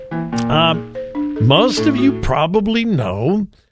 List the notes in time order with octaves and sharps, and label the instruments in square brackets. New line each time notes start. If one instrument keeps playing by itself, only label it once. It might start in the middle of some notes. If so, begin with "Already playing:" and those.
Already playing: [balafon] C5
[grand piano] E3 [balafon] A#3
[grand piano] A#2 [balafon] A#3
[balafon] D#4
G#4
C5
D4
A4
D4
[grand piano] A2 [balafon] A4
[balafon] F#4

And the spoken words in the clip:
Um, most of you probably know